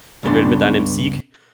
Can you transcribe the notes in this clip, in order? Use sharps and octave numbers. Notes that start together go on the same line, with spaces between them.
C#2 G2 C#3 B3 D4 C6